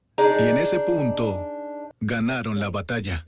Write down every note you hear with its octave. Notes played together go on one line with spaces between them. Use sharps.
D4 D#4 G#4 D5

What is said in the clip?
Y en ese punto, ganaron la batalla.